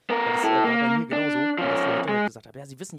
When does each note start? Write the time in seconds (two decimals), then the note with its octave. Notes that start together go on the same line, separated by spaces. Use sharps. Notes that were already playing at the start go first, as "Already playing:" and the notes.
0.10 B3 A#4
0.44 E4 A4
0.64 A#3
1.13 D4
1.58 F3 C#4
2.09 G#3